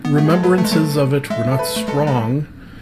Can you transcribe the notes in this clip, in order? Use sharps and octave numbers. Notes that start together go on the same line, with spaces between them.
B3
A3 F#4
G#4
G#3 A4
F#3 B4
A3 A4
G#3
F#3 A3 A4
G#3 E5
A4
B4
A3
G#3 A4
G#3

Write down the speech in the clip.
remembrances of it were not strong.